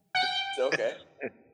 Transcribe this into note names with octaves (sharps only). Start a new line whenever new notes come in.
F#5
G5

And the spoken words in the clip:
Okay.